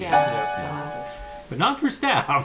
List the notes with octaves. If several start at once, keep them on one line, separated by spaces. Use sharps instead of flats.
D5 F#5 G#5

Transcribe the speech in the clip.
Yeah, Yeah, Yep. so classes. But not for staff.